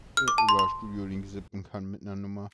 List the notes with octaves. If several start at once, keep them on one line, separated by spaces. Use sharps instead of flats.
F6
D6
A5
C6
C6